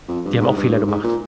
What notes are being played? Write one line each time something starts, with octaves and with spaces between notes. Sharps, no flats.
F2
G2
G#2
G2
G2
G#2
A#2